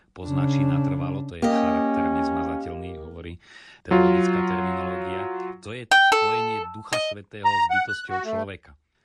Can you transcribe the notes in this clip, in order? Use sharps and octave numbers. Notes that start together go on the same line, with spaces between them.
C#3 D4
A#3 C#4 G4 D#5
F#3 F4
G5
A4
D#5
A#5
F#5
F#6
F#4
A3